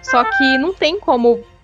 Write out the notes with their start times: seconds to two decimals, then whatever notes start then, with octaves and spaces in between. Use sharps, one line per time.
0.08 C5
0.16 E5
0.23 A4
0.31 G5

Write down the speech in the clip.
Só que não tem como